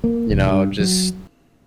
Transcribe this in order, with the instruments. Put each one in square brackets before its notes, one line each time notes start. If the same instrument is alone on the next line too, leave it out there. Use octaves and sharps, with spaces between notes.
[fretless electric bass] A#3
E1
G2
F#3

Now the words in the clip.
you know, just